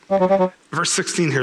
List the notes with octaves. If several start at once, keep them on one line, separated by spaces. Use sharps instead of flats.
G3
F#3
G3
F#3